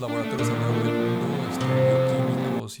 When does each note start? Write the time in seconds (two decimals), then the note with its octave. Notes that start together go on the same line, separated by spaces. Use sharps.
0.08 D4
0.23 A3
0.39 A#2 D4
0.54 D#3
0.70 A3
0.85 D4
1.00 F3
1.15 G2
1.31 C4
1.45 G2
1.61 G2 C3
1.76 C4
1.91 F3
2.07 G2
2.22 A#2
2.38 G3